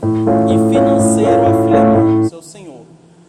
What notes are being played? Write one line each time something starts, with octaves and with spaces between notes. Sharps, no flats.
A2
A3 C#4 F4
A2
A3 C#4 F4
A2
A3 C#4 F4
A2
A3 C#4 F4
A2